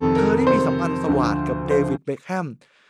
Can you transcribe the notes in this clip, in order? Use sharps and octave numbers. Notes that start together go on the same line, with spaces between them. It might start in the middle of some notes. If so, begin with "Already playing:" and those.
Already playing: F2 C3 D#3 A4
A#4
F2 C3 D#3 C5
D2 D3 F3
D3 F3 C5